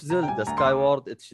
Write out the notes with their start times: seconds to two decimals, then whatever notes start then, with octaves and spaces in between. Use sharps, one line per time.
0.10 C3 A#5
0.23 G5
0.28 G3 G#5
0.47 D2 A#5
0.58 C6
0.64 D2 D6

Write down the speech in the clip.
Zelda Skyward